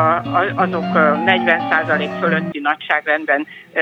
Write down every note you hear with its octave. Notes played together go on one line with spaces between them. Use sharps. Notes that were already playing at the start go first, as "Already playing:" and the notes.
Already playing: A#2 F5
C#4
F#3
E5
F5
A#3 F#5
G#5
A#2
G5
C#4 D5
D#5
F#3 E5
D#5
E3 D#5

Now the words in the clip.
azok 40% fölötti nagyságrendben